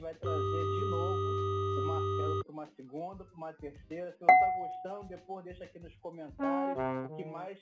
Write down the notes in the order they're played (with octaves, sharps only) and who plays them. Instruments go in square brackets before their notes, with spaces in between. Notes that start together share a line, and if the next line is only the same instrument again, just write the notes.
[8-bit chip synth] G2 G4 D#6
[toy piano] F#5
[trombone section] C#4
C3
D#3